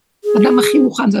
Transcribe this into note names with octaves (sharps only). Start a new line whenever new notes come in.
G#4